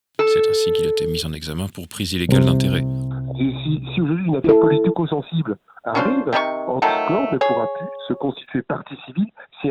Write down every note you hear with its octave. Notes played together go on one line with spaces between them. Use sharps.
A4
C2 C3
E4 A4
C#4 D4 F4 C5
C3 D#3 E4 C#6
D#3 F3 F#3 A3
G#4 C#5